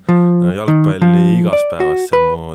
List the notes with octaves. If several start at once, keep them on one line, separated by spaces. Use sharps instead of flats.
F3
D#3
F3
D5
F#4
B4